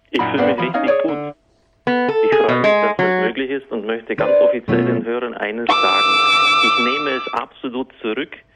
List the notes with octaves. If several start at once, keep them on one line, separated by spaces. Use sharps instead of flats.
F#2 A#2 D#4 F#4 B5
G2 A#2 B3 C4 D4
E3 F3 B5
C#4 D#4 D#5 F5 G#5
G#4 B4 C#5 D5
D3
B3
A4
G#4
B2
G#3
F#3
D4 B4 C5 D5
B2 F#3 A3 C#4 F4 A5
D6 E6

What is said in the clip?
Ich fühle mich richtig gut. Ich freue mich, dass das möglich ist und möchte ganz offiziell den Hörern eines sagen. Ich nehme es absolut zurück,